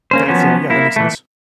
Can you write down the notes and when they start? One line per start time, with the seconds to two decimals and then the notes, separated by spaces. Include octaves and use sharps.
0.11 A#3 C#4 C5
0.28 F3 F#3 B3 C#4
0.70 A#3 E4
0.96 E3 A3